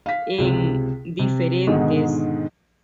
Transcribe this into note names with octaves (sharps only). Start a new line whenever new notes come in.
F5 B6
C#2 C3
C3
G#2 B2 D3 D#3 G#3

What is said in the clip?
en diferentes,